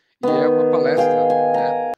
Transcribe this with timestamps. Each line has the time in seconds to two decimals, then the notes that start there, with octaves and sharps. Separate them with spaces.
0.23 D#3 B3
0.97 G#4 F5 G5
1.30 G#5
1.54 A#5 D6